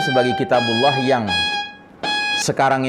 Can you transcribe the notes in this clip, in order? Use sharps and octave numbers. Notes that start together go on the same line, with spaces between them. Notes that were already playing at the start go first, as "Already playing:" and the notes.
Already playing: G5
G#5
G#5
G#5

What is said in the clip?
sebagai kitabullah yang sekarang